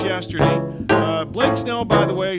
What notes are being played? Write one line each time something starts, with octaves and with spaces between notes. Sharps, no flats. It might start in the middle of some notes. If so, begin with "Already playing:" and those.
Already playing: A2 F#3 A3 C4 D#4
C#2 C#3 E3
A2 F3 G#3 G4
A2 F3 A#3 C#4
C#2 C#3 E3 G#3 C4